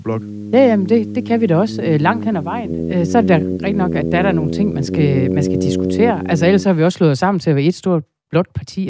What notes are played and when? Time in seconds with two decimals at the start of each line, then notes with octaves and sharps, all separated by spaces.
0.08 G#2
1.67 A2
2.00 G#2
2.31 F#2
2.64 E2
2.95 F#2
3.59 E2
4.87 F#2
6.14 F#2